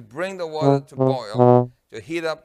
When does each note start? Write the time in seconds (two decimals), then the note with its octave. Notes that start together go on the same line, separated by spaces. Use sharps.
0.62 C#3
0.98 C3
1.36 B2